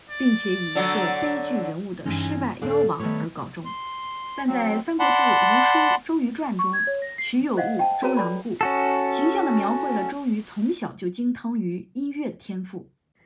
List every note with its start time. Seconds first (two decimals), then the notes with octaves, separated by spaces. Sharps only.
0.10 D5
0.75 D3 F#3
2.05 G2 E3 G#3 C#4 D#4
2.62 D#2 A#2 D4 A4 D5 F5
3.00 D#3 G3 A3 B3 B4 C#5
3.65 C6
4.47 F#3 C4
5.00 D5 F#5 A5 B5 C6
6.59 C#6
6.73 G#6
6.87 C#5
7.02 A#6
7.18 C7
7.57 C5 D#5 F5 F#5
7.79 G5 A5
8.02 C#4 F#4 G#4 B4 C#5 A#5
8.17 A4 D5 B5
8.61 C#4 F#4 A4